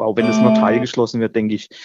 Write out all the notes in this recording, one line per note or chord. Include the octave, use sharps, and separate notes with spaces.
C3 A3 D6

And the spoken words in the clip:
Auch wenn es nur teilgeschlossen wird, denke ich,